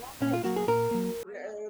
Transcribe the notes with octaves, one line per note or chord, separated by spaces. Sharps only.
A#2 C#4
F4
F#3 A#3 F#4
G#4
A#2 A#4
F#3 A#3